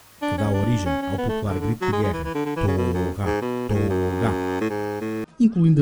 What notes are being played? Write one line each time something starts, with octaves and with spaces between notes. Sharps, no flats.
D4
C#4
D4
C#4
C#4
B3
A3
D3
D3
F#3
G#3
G#3
E3
E3
D3
D3
E3
C#3
B2
F#2
G#2
B2
G#2
A2
F#2
A2
G#2
A2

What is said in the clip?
que dá origem ao popular grito de guerra Toga, Toga, incluindo